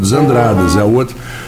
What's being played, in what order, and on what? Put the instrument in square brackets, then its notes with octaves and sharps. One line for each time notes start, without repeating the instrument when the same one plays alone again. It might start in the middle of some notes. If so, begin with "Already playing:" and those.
[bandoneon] D#3
D3
C#4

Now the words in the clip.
dos Andradas, a outra,